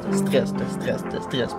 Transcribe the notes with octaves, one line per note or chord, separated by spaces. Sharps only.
D3 G3